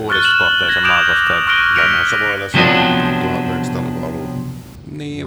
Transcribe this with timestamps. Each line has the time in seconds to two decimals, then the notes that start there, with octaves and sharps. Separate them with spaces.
0.09 C#6 F6 F#6 A6 G7
0.24 E7 F#7
0.69 G#6 A#6
0.84 D6 D#6 G6 D7 E7 F7
1.47 C#6 F6 F#6 A#6 D7 G7
1.75 F6 A#6 B6 C#7 D7 F7
2.54 C3 F3 F#3 B3 D4